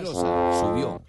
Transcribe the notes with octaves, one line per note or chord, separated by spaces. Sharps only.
F2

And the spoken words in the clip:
Chilosa subió.